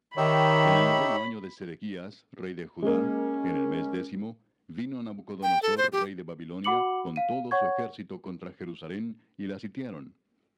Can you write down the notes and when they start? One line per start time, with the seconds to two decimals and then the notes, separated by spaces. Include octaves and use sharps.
0.17 D#3 D#4 G4 C#5 E5 B5
2.82 G#3 A#3 C#4
5.43 G5
5.63 A4
5.78 C5
5.93 G4
6.64 F#4 F#5 B5 D6 C#7 F#7
7.16 F5 D#7
7.51 C#5 F#5 C#6 G#6